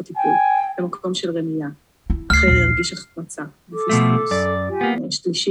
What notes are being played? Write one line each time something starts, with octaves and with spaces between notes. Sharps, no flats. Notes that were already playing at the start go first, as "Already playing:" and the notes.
G5 G#5
E4
D2 F6 C7
A#1 D#2
A4 D6
B2 F3 A3
F#2 D5
F4 G4 G#5
A#3 B3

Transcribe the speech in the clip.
הטיפול, במקום של רמייה. אחר ירגיש החמצה ופספוס. שלישי